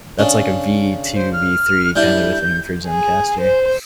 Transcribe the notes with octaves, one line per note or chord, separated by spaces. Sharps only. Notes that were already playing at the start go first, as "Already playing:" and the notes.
C#3 D4
C5
F6
G3 D4 E4 G6
G#4
C5